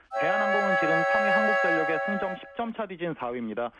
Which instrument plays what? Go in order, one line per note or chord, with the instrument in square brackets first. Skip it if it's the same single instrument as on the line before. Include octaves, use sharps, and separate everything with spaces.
[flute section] C#5 E5 G5 E6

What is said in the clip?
대한항공은 지금 3위 한국전력에 승점 10점 차 뒤진 4위입니다.